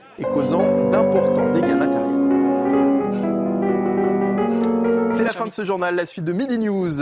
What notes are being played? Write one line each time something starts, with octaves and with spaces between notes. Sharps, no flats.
G2 D3 G3 B3 C5
C#5
C#5
C5
A#4
B2 G#3 C#4 F4
F#4
G4
G#4
G4
E2 B2 G3 G#4
E4
F4
G4
F#4
F#4
G4
F#4
G4
B2 F#3 A#3 G#4
A4
A#4
A4
A#4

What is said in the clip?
et causant d'importants dégâts matériels. C'est la fin de ce journal, la suite de Midi News.